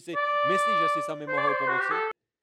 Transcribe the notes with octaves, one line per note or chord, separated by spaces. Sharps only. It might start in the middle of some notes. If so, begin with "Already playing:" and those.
D5
C5
D5
C5
F#4
G4
A4